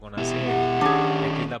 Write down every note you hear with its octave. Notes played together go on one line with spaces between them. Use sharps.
B2 E4 G4
G4 F#5
D#3 C#4 D4 G#4